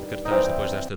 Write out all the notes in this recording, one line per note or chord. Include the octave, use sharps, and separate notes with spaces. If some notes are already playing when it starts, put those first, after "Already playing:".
Already playing: G2 D#3 G3
D#4
C3 E3 G3 C4